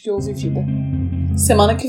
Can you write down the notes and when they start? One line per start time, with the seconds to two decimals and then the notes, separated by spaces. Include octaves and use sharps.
0.17 F2 C#3 C4
0.43 G#3
0.68 C4
0.92 F2 C#3 C4
1.12 C4
1.31 G#3
1.49 C4